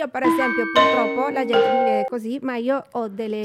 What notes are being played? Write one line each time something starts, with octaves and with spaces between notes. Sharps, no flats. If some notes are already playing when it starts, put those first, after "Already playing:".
E4
D6 G6 C#7
C#4 A#4 D#5 C6 C#7
A#4 C5 G5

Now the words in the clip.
io per esempio purtroppo la gente mi vede così, ma io ho delle...